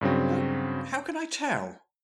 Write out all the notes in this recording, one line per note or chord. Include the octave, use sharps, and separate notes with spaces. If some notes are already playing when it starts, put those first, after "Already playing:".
G2 C#3 F#3 C4